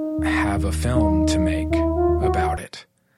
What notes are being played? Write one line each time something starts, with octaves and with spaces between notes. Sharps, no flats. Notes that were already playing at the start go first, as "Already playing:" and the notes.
Already playing: D#4
D#2
D#2
D#2 D#4
D#2
D#2 E4
F4
D#2
F#4
F#4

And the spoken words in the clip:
have a film to make about it.